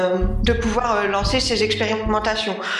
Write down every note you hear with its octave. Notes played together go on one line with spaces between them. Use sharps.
D1 G#3
D#2 C#3
G2 F4
F4